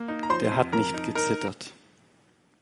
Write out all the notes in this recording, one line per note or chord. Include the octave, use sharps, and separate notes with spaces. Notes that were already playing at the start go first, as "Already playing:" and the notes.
Already playing: A#3
D#4
A#5
F3 C5 C6
F2
F2 A#4 A#5
D#4
D#4 A#4 A#5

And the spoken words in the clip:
Der hat nicht gezittert.